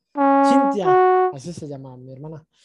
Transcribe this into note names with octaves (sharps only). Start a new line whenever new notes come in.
C#4
F#4